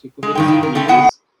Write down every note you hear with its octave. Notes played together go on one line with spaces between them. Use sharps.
G#3
G2 D#3 G5
D#3
A#4
D3 A3 G5
A2 B3 F#5